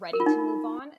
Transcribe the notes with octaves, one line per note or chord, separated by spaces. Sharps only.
A#4
F4
D#4